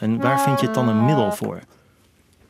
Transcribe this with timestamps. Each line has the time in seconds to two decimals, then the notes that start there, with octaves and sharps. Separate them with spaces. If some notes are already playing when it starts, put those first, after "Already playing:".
0.19 C#4
0.58 A3
0.97 G#3